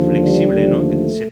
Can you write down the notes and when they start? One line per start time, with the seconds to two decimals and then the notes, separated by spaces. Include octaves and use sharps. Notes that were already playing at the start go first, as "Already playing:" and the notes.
Already playing: D#2 D3 F3
0.18 G3
0.50 D#2 D3 F3
0.81 A3